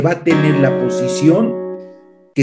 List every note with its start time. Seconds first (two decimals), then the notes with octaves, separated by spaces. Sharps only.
0.30 F#3 C#4 D#4 G#4 D5